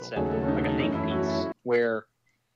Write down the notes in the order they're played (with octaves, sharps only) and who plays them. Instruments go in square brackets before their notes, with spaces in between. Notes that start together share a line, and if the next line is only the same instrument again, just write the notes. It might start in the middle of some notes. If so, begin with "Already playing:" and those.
Already playing: [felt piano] B4
[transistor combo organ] D#2 C#3 F#3 A3 [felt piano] G#4
[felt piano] A4
C#4
D#4
D#4
[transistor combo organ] F#2 E3 A3 C#4 [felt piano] D#4
[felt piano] E4
F#4
E4